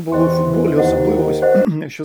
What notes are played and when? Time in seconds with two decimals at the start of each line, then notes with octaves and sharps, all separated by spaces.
0.11 E2 E3 G4 C5 D#5 G5 C6
0.77 D#2 D#3 C5 D#5 F#5
1.42 C5 D#5 F#5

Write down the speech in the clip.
було у футболі, особливо ось, якщо